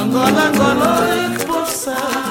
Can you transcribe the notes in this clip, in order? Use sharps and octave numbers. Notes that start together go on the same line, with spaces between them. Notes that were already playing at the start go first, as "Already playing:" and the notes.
Already playing: C3
A1 A2 G3 D4
B1 B2 B3
F3 A3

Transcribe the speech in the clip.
Angola, Angola, oi, povo sal,